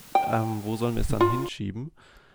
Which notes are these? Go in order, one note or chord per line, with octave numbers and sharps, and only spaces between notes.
G5
F4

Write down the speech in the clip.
ähm, wo sollen wir es dann hinschieben?